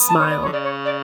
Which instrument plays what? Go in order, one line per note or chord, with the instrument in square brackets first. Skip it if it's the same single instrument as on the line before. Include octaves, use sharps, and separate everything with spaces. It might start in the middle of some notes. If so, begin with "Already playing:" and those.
Already playing: [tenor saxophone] B3
[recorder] A5
C#5
D5
C#5
[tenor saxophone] D3
[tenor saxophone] C#3 [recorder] D5
[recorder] C#5
D5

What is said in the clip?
smile.